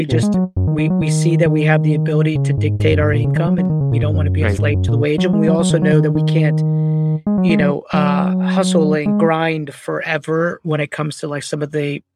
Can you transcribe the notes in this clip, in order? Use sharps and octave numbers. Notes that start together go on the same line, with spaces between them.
A#2
G#3
F#3
F#2
D#3
D#3
F#3
D#3
D#3
C#3
G#2
G#2
F#2
G#2
A#2
C#3
D#3
F#3
F#3
D#3
C#3
A#2
G#2
F#2
G#2
F#2
A#2
F#3
G#3
F#3
F#3
D#3
F#3
D#3
D#3
G#3
F#3
G#3
F#3
F#3
G#3